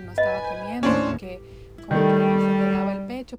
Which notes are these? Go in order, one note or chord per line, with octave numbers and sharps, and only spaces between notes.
B4 D#5 G#5
D#2 A2 C#4 D4 C5
D#3 G3 A3